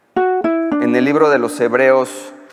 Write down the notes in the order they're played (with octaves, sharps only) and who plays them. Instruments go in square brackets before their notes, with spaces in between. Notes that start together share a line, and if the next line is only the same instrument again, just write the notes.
[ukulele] F#4
E4
D4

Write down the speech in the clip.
en el libro de los Hebreos